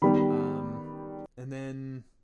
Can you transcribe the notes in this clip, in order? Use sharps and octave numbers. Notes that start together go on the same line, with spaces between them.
D#3 G3 B3 B5